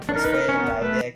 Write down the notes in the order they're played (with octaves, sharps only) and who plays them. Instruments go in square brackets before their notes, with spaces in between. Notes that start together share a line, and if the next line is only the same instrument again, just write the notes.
[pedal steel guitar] D4
[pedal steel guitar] D#4 [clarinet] A#4
[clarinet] B4
A#4
[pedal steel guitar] C#4
B3
[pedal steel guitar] A3 [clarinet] B4